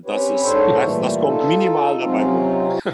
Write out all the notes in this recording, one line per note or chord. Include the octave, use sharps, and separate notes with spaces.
C4 C#4 G4 B4 C#5
G#2 D4 A4 C5 C#5
A#2 E3 G3 A3
D#4 F4 A4
C3 F#3 C4 C#4 D#4 F4